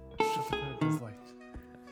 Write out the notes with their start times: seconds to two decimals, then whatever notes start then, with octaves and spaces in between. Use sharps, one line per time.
0.20 A4
0.53 G#4
0.81 D#3